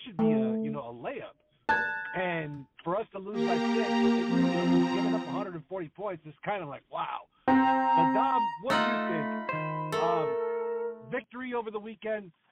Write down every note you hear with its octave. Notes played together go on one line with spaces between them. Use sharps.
A3
A5 F#6 G#6
A#3 G4 A#5
F3 C4 A#5
C4 A#5
A3 D#4 F4 F#5 E6
B5
D#3 C5
A3 A4 A#4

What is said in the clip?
should be a you know a layup. And for us to lose by six, you know, and giving up 140 points is kind of like wow. But Dom, what do you think? Um, victory over the weekend